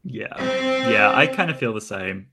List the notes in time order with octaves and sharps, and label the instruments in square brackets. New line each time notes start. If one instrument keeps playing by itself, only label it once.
[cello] C4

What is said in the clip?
Yeah. Yeah, I kind of feel the same.